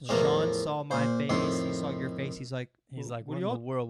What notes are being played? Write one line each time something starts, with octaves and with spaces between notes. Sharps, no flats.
E2 A2 F3 A#4
A#2 C5
F2 A2 D#3 C6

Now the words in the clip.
Right. Sean saw my face. He saw your face. He's like, He's like, what what, in y'all the world?